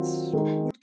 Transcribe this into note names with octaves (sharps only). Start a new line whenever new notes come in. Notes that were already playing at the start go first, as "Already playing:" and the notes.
Already playing: D#3 F#3 C4 F4
D#3 G#3 D#4